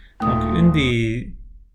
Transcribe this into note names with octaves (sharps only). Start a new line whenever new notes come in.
D#2 A#2 A3 D#6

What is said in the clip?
Donc, une des